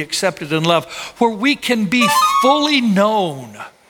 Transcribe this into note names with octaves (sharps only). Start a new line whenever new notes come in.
D5
A5
C6
D#6
C#6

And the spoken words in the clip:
accepted and loved, where we can be fully known